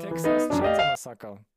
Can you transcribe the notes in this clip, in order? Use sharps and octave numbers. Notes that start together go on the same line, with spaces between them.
E3
B3 D#4 D#5
F#2 D4
G4 D5 D#5 F5
F5